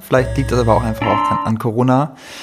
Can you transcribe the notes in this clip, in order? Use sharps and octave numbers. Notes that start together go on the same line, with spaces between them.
B1 A2 C#5
D4 A#5 C6 E6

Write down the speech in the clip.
Vielleicht liegt das aber auch einfach auch an Corona.